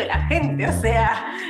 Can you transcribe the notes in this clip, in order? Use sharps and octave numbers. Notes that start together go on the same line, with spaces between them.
D2
C#3
F2
C2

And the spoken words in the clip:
de la gente, o sea,